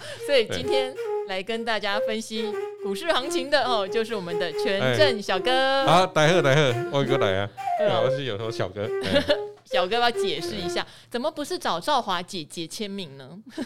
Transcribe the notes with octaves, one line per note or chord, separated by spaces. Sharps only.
A#4
G#4
A#4
G#4
A#4
C5
A#4
G#4
G4
G#4
G4
F4
G4
G#4
A#4
G#4
G#4
G4
G4
F4
D#4
F4
F4
F4
G4
G5
F5
D#5
C#5
C5
F4
G4
G#4
C5
A#4
G4
F4
F4